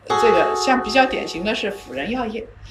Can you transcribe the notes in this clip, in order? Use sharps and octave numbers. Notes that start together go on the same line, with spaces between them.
F#4 G#4 A4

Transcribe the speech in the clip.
这个，像比较典型的是辅仁药业。